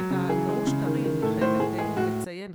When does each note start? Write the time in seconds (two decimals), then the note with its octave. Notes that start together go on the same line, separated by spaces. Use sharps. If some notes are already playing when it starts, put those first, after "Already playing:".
Already playing: F#3
0.11 C#3
0.29 E3 G#4
0.48 G#3
0.67 C#3
0.85 D#3
1.04 D#3
1.22 A2 A4
1.41 A2 C5
1.60 A2 G#4
1.78 G#3 G#4
1.97 A2 F#4